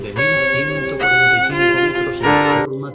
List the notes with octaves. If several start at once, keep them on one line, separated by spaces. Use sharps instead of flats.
C#5
F#5
F4
D3 A#4